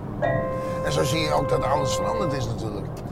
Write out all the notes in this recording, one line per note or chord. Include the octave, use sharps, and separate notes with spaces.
C5 D5 E5 F5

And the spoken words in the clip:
En zo zie je ook dat alles veranderd is natuurlijk.